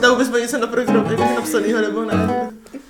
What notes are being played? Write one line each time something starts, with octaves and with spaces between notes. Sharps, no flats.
C#3 G#3 C4 C#4 D#4
A#2 E3
F#4 B4 D5 G#5
D#4
F#2 D#4 B4 E5
B3